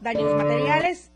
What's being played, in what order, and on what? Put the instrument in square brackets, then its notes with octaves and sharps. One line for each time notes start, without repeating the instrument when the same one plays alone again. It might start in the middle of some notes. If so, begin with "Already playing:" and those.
[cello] D3 [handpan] D5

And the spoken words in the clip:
daños materiales